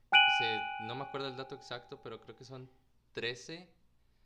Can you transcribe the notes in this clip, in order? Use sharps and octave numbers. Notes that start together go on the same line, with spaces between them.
G5 G#5 F#6 D7 D#7 F#7